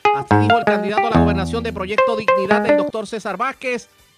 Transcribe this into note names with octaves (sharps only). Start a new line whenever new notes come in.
G#4
G#2
F5
G#3
G4
E2
C5
C5
G#3
D4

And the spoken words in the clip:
Así dijo el candidato a la gobernación de Proyecto Dignidad, el doctor César Vázquez,